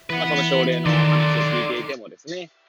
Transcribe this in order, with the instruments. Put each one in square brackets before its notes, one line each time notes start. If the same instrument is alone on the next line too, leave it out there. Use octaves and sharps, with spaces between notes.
[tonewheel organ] E3 [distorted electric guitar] B4 F#5
[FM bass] D#3 [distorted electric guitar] D#4 A4 [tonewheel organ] D5 C6 D6